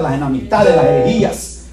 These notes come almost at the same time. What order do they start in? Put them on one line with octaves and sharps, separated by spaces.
B4 G5 D#5